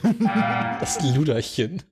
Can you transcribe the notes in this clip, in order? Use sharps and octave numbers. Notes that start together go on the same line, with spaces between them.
A#2 G3 A#3 G5
F5
F#5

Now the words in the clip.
Das Luderchen.